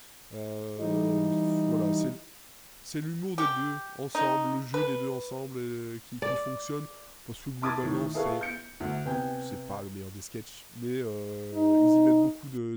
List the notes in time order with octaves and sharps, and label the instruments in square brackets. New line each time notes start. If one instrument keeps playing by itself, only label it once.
[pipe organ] E3 G3 D#4
[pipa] G4
D#4
B4
[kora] D5
[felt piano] A5 B5 D6 D#6 G#6 A6
A2 D#3
E4 G#4 A4 B4 F5 C#6
G6 C#7
D2
C3 B3 G5 G#5 G6
[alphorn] D#4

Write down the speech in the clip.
Euh, voilà, c'est c'est l'humour des deux ensemble, le jeu des deux ensemble qui, qui, fonctionne, parce que globalement, c'est c'est pas le meilleur des sketchs, mais ils y mettent beaucoup de,